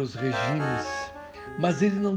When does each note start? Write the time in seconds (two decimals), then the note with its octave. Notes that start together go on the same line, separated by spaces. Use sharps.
0.16 D5 F5
0.32 A#4 C5 D5 E5 F5 G5
0.59 D#4 F#4 A4 F#5 G#5 F6
0.84 C#5 G#5
1.15 D4
1.35 G#4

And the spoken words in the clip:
os regimes, mas eles não